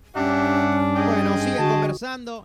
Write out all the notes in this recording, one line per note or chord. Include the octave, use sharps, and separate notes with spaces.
G2 C#4 D4 G4 E5 F#5
G#4 D#5 G5
D3 F#4 A5